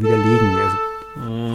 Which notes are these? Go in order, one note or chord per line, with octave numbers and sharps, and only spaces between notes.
A4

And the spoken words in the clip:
widerlegen. Also, mhm.